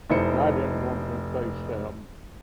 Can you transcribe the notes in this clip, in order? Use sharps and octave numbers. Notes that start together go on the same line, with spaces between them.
F1 D#4 E4 A4 C5 C#7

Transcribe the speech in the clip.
And I didn't want to face them